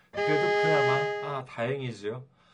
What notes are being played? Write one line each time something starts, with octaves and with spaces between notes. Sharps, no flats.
G#4 D#5